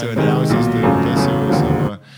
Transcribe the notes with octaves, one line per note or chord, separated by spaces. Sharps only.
C3 D#3 G#3
B1 A#2 F#3
G#1 F#2 C#3 F3 A3
E2 C#3 F#3 A3 C#4
E1 D#2 D3 F3